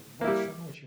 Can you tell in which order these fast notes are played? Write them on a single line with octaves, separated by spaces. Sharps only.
A#3 E4 G3